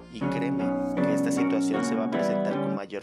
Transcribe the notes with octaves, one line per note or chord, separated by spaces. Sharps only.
D2 C#3 F#3 C#4
B1 B2 F#3 C#4
C#2 C#3 F#3 B3 D4
B2 F#3 C#4 F#4 A#4
C#2 B2 A#3 C#4 F#4
E3 G3 B3 E4
D3 G3 C#4 G4